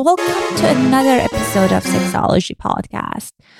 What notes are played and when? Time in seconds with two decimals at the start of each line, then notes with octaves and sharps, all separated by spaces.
0.17 F4 G#4 A4 C#5 D#5
0.54 A2 C#3 E3 G#3 E4
1.00 A#4 A#5 B5
1.31 D#2 A2 C#5 B6
1.83 F2 F#3 C4 G#6 C7 D7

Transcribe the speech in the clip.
Welcome to another episode of Sexology Podcast.